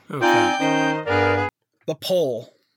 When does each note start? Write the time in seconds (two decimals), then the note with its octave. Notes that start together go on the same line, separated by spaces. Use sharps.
0.22 C4 D#4 F4 D5 G5 G#5 G6
0.60 D#3 C#4 D#4 C5 D#5
1.06 G2 B3 G#4 A#4 D5